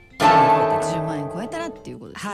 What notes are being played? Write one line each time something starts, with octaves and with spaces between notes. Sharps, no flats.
G2 D#3 A3 C#4 A4 A5